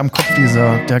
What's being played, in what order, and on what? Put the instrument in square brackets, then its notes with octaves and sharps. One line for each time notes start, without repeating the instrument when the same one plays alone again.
[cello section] D#3 F#3 B3 E5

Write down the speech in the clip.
am Kopf dieser der